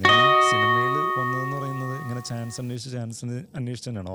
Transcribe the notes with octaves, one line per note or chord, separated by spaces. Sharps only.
F#4 D#5